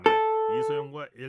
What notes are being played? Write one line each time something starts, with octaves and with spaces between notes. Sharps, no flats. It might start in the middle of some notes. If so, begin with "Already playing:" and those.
A4